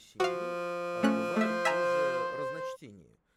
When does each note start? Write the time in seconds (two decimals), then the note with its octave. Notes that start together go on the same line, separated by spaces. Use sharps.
0.20 F3 F#4 F5
1.03 A3 C#4 F#6
1.36 A3 C5 E5
1.65 E5 G#5 A#5